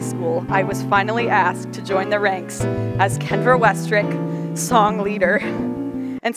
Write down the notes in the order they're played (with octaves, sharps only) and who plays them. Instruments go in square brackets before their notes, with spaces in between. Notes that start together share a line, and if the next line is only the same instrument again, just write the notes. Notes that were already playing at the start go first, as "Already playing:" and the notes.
Already playing: [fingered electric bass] B2 [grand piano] D#3 G#3 C4
[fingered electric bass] C#3 [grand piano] F#3 A3 C4 E4 A4
[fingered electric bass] C3
B2
[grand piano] F#3 A3 D4 F4 A4
G#3 C#4 F4 G#4
[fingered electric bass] A#2 [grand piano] G3 B3 E4
[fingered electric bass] A2
A#2
D3
[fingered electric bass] D#3 [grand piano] G3 B3 E4
[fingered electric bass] F3
E3
[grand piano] C#3 F3 A#3 D4
[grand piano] E3 A3 C#4 E4 [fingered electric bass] F3
[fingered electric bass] F#3
G3
G3
[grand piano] A#2 F3 A#3 D4 [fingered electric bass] A3
[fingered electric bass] B3
C#4
C4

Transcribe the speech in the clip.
school, I was finally asked to join the ranks as Kendra Westrick, song leader. And